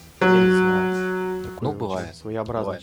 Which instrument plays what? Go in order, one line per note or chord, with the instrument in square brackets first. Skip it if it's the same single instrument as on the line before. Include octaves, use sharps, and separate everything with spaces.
[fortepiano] F#3